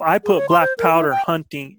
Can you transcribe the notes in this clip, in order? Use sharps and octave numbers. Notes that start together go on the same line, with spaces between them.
G#4
C#5
C6
C5
A#4
E4
G5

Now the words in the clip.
I put black powder hunting